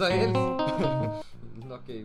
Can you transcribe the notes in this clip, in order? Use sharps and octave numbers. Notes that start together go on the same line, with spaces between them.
A2 F#3
G#2
A2
C4
D#4
C#3 D#4
C3
A2